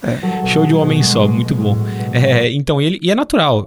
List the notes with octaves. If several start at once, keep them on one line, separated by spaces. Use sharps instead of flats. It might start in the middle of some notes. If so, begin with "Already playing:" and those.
F#3 A4
B2
F#3 G#4
B2
G#3
G#3
G#3
A2
F#3
B2
A3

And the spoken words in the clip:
É. Show de um homem só, muito bom. É, então, ele, e é natural.